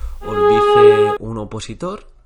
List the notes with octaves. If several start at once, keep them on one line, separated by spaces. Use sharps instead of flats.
G#4